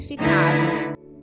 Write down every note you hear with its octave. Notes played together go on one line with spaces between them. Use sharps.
D3 A3 D#4 E4 B4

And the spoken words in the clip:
ficava.